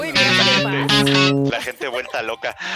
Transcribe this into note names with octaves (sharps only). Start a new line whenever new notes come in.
B2 G3
F#3
G3
C#3
C#3 G#3
F#3